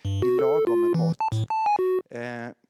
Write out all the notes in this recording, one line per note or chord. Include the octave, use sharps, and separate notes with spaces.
G2
F#4
A4
F4
E3
A5
A2
A5
G#5
F#4